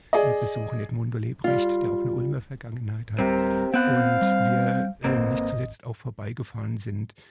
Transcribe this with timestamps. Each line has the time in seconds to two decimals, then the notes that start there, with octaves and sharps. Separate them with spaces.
0.13 G#4 D5 D#5
1.44 G3 F4
3.19 D1 G3 C4 G4 A#4
3.74 B3 C4 F5 F#5
4.21 G3
5.04 G#1 A#3 C4 D#5